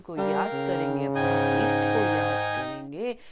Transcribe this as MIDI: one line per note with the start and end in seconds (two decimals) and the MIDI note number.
0.18 0.44 55
0.18 0.99 70
0.18 0.99 77
0.18 0.99 79
0.53 2.11 49
1.16 2.67 44
1.16 2.87 63
1.16 2.87 79
1.16 2.60 80